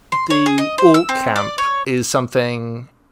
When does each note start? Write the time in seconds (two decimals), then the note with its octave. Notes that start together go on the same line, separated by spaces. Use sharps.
0.12 C6
0.30 C#5
0.46 G#4
0.58 D#5
0.78 C5
0.94 E6
1.09 C4
1.36 D5
1.58 C#5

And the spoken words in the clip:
the orc camp is something